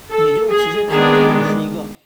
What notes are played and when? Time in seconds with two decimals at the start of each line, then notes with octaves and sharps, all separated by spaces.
0.09 A4
0.48 G#4
0.89 D#3 G#3 B3 D4 G#4